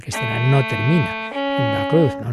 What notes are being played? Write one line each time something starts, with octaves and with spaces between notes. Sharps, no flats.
A3
C#4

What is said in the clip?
cristiana no termina en la cruz, no,